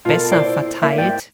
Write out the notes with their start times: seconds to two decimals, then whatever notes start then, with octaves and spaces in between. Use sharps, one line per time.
0.05 B2 F4 A4 A#4
0.32 C4 E4 C5 D5
0.82 A#3 E4 E5
0.98 G#2 G4 D5 G5